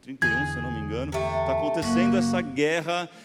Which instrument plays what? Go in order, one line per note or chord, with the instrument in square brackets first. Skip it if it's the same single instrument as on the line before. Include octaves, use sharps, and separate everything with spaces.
[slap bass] E2 D3 E3 [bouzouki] G#4 [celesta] G#6
[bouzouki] C3 A3
[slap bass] F#1 C#3 [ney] A#3 [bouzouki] F#4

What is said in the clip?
31, se eu não me engano. Está acontecendo essa guerra